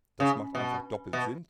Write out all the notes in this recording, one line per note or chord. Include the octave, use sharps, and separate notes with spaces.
C#3
B2
B2